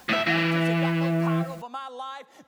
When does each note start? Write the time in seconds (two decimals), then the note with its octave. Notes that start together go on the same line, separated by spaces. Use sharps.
0.09 A2 E5
0.27 E3